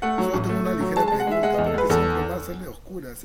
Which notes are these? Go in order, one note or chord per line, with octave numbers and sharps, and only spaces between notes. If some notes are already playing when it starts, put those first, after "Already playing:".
A3 F#5
F#3
A1
A3
A3
F#3
G#3 A5
A5
G#3
F#5
G#3 E5
G#3 F#5
D#5
E2
A4
G#3 B4
E2 A4